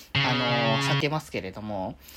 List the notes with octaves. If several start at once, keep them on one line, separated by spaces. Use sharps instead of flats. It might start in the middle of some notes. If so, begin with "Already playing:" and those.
C#3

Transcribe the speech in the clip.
あの、避けますけれども、